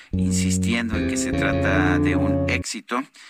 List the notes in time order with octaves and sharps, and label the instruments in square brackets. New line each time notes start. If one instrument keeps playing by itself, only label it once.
[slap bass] F#2
[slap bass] E2 [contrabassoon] C3
[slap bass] E2 [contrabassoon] C#3
[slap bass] F2
[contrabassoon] D3
C#3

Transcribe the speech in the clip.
insistiendo en que se trata de un éxito